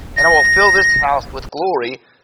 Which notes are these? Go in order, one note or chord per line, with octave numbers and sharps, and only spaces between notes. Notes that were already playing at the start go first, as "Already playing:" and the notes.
A#6